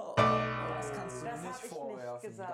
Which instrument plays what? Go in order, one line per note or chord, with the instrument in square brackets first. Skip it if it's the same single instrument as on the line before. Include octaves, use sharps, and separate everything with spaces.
[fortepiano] B1 A3 D5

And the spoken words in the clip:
Das kannst du Das nicht nicht vorwerfen. gesagt.